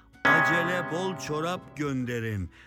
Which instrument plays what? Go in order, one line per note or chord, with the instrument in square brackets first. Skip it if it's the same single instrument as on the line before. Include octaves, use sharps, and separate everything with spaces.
[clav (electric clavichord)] C3 G#3 B3 C#4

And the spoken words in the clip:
acele bol çorap gönderin.